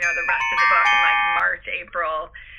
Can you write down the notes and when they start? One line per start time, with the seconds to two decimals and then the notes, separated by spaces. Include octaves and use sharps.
0.02 A6 D7 D#7
0.29 A#5
0.40 C6 C#7
0.57 D6 G6 A6 A#6 C7
0.85 G#5 A6 C#7 D#7 G7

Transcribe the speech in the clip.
know, the rest of the book in like March, April,